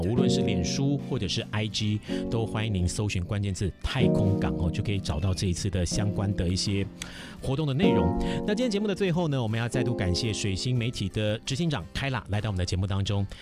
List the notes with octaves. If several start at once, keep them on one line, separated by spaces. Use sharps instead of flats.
C3 F#3 A#3
F#3 A#3 C#4 F#4
D#3 F#3 A#3 D#4
F3 A#3 D#4
F#3 A#3 C#4 F4 A#4
G#3 C4 F4 G#4